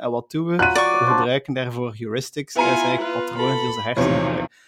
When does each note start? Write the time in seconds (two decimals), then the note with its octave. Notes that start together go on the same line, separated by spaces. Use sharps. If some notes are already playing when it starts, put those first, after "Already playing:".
0.59 F#3 F4 B5 F#6 D#7
0.75 D5 C#6
0.94 C#5
1.07 D4 C5
2.56 B3 E4 F4 G#5 A#5 C#7
3.01 F4 B4
3.38 A4 B5
3.97 B1 E2 C3 F3 D#4 C#5